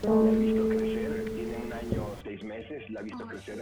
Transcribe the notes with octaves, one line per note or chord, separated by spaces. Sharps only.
G#3 A3